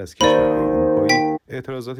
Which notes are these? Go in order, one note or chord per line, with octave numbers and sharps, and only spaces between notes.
D#2 D#3 C5 D5 B5
G5 B6